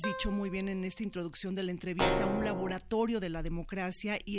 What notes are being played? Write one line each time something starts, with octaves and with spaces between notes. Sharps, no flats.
C5
C2 D#3 F3 F#3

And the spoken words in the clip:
dicho muy bien en esta introducción de la entrevista, un laboratorio de la democracia y